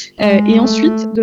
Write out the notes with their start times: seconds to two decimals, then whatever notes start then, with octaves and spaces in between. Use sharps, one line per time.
0.20 G#3
0.61 A3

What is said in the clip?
et ensuite de